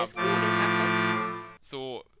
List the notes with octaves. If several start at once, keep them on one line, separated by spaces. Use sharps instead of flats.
A2 F3 D6